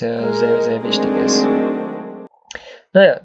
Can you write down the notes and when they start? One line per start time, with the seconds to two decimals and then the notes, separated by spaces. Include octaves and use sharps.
0.17 G#3 G#4 A#4
0.81 D#3 F#3 G#3 A3 C4 D4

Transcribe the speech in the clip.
ja sehr, sehr wichtig ist. Naja,